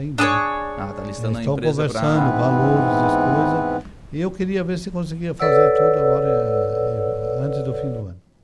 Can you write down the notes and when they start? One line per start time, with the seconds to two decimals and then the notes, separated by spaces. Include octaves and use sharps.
0.18 D4 G#4 B4 C#5
2.15 G#2 E3 B3 C4 B4
5.40 A4 B4 C#5 D5 F#5 E6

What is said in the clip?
ainda, né? Ah, tá listando Eles a empresa Estão conversando pra... valores, as coisas. E eu queria ver se conseguia fazer tudo agora, eh, antes do fim do ano.